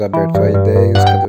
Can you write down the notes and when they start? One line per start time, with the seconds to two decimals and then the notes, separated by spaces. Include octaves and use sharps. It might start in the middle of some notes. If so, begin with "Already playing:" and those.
0.14 E3
0.35 G2
0.54 G2
0.75 G2
0.95 G2 F#5
1.07 G5